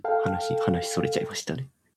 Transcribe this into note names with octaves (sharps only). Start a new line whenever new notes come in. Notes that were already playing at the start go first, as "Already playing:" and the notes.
A4 F5 G5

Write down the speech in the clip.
話、話それちゃいましたね。